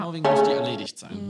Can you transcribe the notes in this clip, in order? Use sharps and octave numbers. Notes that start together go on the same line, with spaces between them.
C#3 A3 C#4